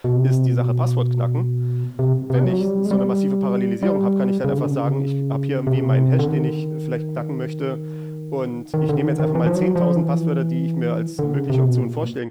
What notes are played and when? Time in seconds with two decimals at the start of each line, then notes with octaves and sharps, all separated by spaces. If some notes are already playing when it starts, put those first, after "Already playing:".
0.04 B2
0.16 C3
0.46 B2
1.99 C3
2.30 C3
2.45 F#3
2.60 G3
2.85 G#3
2.91 G3
3.83 G3
4.44 C#3
4.57 D3
4.71 C#3
5.67 C3
5.75 C#3
5.83 C3
6.19 D3
6.28 D#3
8.74 D#3
8.89 D3
9.04 D#3
9.20 D#3
9.35 E3
9.46 F3
9.55 F#3
9.76 F3
9.96 E3
11.19 D3
11.34 C#3
11.50 C3
11.65 B2
11.80 A#2